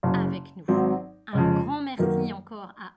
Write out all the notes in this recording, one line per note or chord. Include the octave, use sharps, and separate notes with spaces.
F#1 F#2 C#3
G#1 G#2 F#3 C4
F2 C#3 G#3
F#2 D#3 F#3 A#3